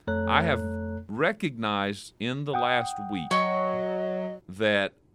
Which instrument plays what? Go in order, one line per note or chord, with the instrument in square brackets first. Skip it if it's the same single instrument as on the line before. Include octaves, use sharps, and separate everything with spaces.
[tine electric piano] F2 A3 A4 C#5 A#5 F#6
F#5 G5 D#6
[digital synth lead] F#3 [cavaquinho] C#5 C#6 [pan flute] D#5